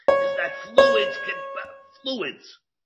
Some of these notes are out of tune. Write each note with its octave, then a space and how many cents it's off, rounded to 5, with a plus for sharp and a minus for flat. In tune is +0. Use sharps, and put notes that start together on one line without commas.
C#5 -5
C#5 -20